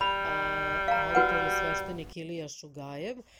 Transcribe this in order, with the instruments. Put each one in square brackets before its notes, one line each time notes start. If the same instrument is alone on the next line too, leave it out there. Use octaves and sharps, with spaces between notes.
[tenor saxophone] G3 [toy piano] B5
[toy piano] F5 A#5
F#4 B4 F#5